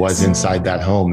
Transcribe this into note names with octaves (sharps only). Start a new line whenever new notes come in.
E2 B2 F3 A3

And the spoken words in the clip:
was inside that home.